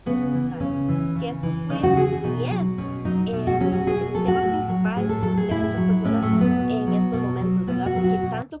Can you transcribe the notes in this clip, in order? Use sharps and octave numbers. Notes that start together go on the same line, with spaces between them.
C#3 B3
E3
C#3 C#4
E3
C#3
E3
C#3 D#4
F#4
E3 G#4
B2 D#4
F#3
B2 C#4
F#3 D#4
B2
F#4
F#3 C#4
F#4
B2 G#4
F#3 A4
F#4
A2
F#3
A2 G#4
A4
F#3 A4
G#4
A2 E4
F#3
A2 C#4
A3
F#3
B3
B2
F#3
B2
F#3
B2 B3
F#4
F#3
F#4
B2